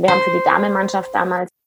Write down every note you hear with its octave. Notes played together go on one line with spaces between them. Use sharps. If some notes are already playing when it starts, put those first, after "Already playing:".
C5